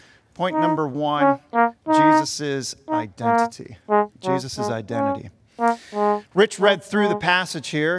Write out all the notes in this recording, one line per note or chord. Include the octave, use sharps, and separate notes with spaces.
D#4
C#4
A#3
D#4
D#4
A#3
G#3
F#3
G#3
C#4
A#3
G#3
G#3
G#3